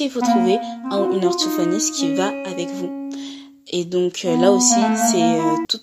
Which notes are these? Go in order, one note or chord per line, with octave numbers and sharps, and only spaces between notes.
B3
A#3
C4
F4
F#4
F4
D#4
C#4
B3
A#3
A3
A#3
A#3
E4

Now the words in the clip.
il faut trouver un ou une orthophoniste qui va avec vous. Et donc euh, là aussi, c'est euh, tout